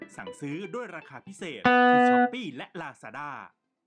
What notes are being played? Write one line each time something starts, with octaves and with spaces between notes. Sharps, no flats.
B3